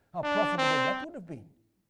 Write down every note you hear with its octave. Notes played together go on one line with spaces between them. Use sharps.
D4
C4